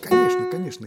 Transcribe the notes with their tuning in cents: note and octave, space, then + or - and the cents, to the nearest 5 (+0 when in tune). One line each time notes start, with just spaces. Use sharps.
F#4 -25